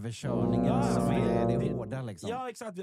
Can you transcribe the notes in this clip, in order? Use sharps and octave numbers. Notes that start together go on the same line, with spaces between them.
B1 A#2